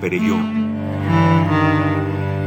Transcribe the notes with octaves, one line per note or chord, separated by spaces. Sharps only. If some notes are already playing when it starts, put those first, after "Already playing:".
A3
E3
D#3